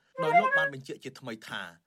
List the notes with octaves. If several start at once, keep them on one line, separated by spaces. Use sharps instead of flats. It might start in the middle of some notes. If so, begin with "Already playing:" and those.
C5
A#4
F5
C5
C#5